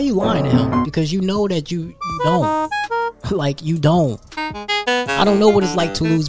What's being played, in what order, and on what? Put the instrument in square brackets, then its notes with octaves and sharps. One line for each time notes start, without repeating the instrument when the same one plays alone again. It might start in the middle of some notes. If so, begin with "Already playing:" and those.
[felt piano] B1 F2 C#5
[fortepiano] C3
B2 C6
[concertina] D6
B4
D#4
G#5
A#4
[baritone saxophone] D#4
G#3
G#4
B3
C#3
A2
F4
D3
G2
A3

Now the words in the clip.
you lying to him? Because you know that you you don't, like you don't. I don't know what it's like to lose